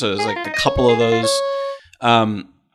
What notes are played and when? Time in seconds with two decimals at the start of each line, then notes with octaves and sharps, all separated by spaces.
0.19 G#4
0.28 A#4
0.36 F4
0.45 D#4
0.54 D#5
0.65 C#5
0.77 C#5
0.88 G#4
1.00 F4
1.12 F4
1.23 C#5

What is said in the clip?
So there's like a couple of those. Um,